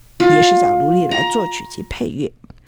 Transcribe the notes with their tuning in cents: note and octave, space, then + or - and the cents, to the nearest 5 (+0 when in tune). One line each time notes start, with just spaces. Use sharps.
F4 +25
A#5 +20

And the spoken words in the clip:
也是找卢列来作曲及配乐。